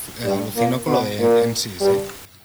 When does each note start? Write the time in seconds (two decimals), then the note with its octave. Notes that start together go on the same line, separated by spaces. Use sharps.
0.24 G2 G3
0.56 A#2 A#3
0.87 B2 B3
1.19 A#2 A#3
1.81 G2 G3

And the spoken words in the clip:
eh, alucino con lo de NSYS, ¿eh?